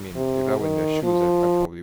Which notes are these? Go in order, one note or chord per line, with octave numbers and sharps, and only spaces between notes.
C3
D#3
F3